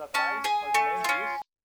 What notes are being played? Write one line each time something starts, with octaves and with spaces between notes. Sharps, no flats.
C#4 A5
G#4 G#5
A3
C#4 F4